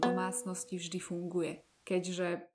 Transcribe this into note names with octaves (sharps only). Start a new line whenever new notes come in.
B3